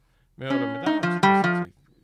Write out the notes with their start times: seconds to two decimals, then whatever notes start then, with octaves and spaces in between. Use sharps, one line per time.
0.50 C#4
0.86 D#4
1.03 F3
1.23 G3
1.44 F3